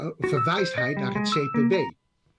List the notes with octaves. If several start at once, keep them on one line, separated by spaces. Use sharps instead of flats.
F#4
E6
C5
D#5
G3
G#3
E6
A#3
A#5